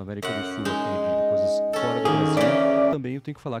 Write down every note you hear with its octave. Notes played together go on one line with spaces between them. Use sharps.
F#2 F#5
G#3 D#4
C#4 A4
D#3 A#3 G#4
C#3 E3 D5